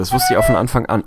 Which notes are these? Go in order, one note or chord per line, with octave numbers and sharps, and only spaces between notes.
G5
F#5
E5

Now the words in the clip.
Das wusste ich auch von Anfang an.